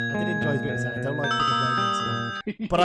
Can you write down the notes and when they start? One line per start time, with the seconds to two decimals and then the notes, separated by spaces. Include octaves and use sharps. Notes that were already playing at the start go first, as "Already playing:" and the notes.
Already playing: A#2 G#6
0.14 G#3
0.41 A#2
0.69 B2
0.96 B2
1.23 A#3 G6
1.31 E6
1.40 D#6
1.48 A#3 E6
1.78 G3 G6
1.89 E6
2.00 D#6
2.05 A#2
2.11 E6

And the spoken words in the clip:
I, I, did enjoy his bit of saying I don't like to put the blame on someone, but yeah.